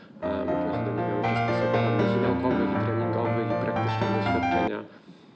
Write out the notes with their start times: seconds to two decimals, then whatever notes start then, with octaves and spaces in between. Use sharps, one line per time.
0.22 F2 D#5
0.48 D3 F3 D#5
0.73 A#2
0.98 F3
1.24 A#2 G5
1.36 F5
1.48 F3 D5
1.61 C5
1.74 A#2
1.99 G3
2.24 F2
2.50 D3 G3
2.74 A2 D5
3.01 F3
3.25 A#2 D5
3.50 F3 D5
3.76 A2 G5
3.88 A5
4.01 G3 A5
4.14 G5
4.26 F2 F5
4.43 G5
4.51 F3